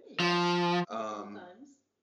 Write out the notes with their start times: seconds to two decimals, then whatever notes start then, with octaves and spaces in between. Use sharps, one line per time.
0.20 F3